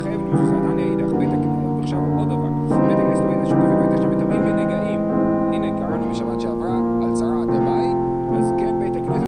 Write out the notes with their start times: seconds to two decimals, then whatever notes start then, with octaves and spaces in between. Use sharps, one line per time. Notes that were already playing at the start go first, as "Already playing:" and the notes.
Already playing: C#3 E3 G3
0.32 C#3 E3 G3
1.11 F#2 D3 F#3 A#3
1.91 F#2 D3 F#3 A#3
2.70 C#3 E3 G3 C4 D#4
3.50 C#3 E3 G3 C4 D#4
4.30 A2 E3 G#3 C4
5.10 A2 E3 G#3 C4
5.89 A#2 F3 A#3
6.68 A#2 F3 A#3
7.48 C3 F3 A3
8.28 C3 F3 A3
9.07 C#3 F#3 A#3